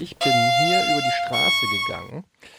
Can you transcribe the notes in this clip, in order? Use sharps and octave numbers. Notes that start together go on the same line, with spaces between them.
F5
C#6